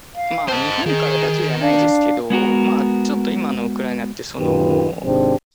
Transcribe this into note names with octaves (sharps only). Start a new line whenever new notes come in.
F5
C5 D#5 A5
D#3 G#4
D4 F5
G#3 B3 F#4 A#4
F#2 A#2 D#3 F4 G4 B4
G#1 G#2 C3 D4 G4 C5